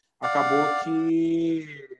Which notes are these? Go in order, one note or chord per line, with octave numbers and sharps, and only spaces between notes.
D5 F5 F#5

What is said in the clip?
acabou que